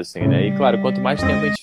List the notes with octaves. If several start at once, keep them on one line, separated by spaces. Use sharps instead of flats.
A2 C#3 G3
F2 G#3 C4 D#5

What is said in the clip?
assim, né? E, claro, quanto mais tempo a gente